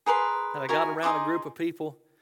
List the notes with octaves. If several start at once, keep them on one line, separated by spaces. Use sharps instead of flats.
G#4 A#4 B4 C6
E4 F#4 A#4 G#5
D#4 G#4 C6 D6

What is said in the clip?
that I got around a group of people